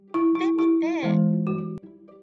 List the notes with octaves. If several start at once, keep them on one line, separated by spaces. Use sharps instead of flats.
E4
E4
E4
E3 G#3 B3
F#4